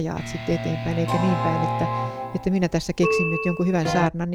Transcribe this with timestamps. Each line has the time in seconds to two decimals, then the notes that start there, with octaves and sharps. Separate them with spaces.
0.17 A#2 E5
1.08 G3 C4 E4 G#5 C6
3.02 A4 C#6 E7
3.85 D#3 F4 B4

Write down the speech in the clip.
jaat sitten eteenpäin, eikä niin päin, että, että minä tässä keksin nyt jonkun hyvän saarnan